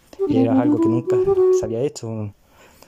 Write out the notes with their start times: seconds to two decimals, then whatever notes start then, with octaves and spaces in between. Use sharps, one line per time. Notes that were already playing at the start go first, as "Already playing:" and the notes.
0.19 G4
0.28 D4
0.34 C4
0.49 C4
0.63 D4
0.77 E4
1.06 F#4
1.25 G4
1.36 F#4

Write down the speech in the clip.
era algo que nunca se había hecho.